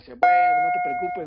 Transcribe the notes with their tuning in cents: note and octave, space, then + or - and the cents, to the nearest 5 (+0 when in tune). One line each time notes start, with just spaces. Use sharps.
F5 +45